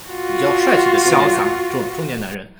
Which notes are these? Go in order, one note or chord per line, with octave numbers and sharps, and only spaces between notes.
F4 F#4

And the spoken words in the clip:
比较帅气的中年潇洒中中年男人。